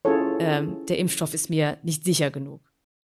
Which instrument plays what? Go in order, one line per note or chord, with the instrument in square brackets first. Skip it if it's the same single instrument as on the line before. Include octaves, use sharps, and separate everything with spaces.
[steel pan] C#4 E4 F4 G#4 A4 C#5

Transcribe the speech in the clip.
ähm, der Impfstoff ist mir nicht sicher genug.